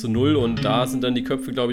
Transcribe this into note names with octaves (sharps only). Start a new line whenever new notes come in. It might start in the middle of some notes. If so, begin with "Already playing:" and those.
Already playing: A3
G#2
A1
C#3 C4